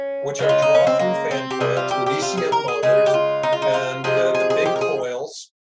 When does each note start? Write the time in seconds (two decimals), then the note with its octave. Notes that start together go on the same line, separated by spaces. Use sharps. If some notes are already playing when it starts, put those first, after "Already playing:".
Already playing: C#4
0.39 C#3 F3 G#3
0.49 F4
0.62 D#4
0.75 C#4
0.87 C4
0.99 A#3
1.31 C4
1.51 G4
1.60 C3 G3 G#4
1.77 F4
1.91 G4
2.06 G4
2.22 F4
2.37 G#4
2.52 A#4
2.68 G#4
2.83 C#3 G#3 G#4
3.06 G4
3.14 F4
3.43 D#4
3.53 F4
3.62 D#4
3.74 F4
4.04 C3 F3 G#3 G#4
4.35 G#4
4.50 G#4
4.66 G4
4.76 A#4
4.81 G#4